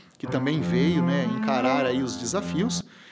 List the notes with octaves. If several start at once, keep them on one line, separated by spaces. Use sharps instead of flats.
C3
F2
F3
A3
C4
F2
F2